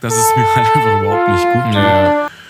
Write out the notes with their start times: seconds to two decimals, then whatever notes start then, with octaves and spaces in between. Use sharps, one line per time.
0.11 A4
1.12 F4
1.76 D4